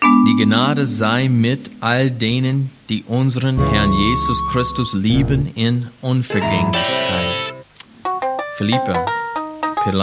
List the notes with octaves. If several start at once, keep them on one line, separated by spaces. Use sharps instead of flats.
G#3 B3 D4
C#2 C#3 E3 C#6
D1 A#2
G#3 G#4 A4
E2 G#2 E4 E5 A#5
A4 C#5 D5 G5 B5
C3 G3 B4
F#4
C4
D5
C4
B3
A#4
D#4
D#4
G#4